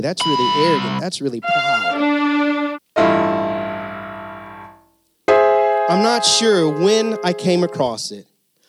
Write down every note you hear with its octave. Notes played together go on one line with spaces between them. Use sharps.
C2 B5
F5
D4
A1 G2 E4 F4 A4 D#5
G#4 C5 E5 G#5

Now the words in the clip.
That's really arrogant. That's really proud. I'm not sure when i came across it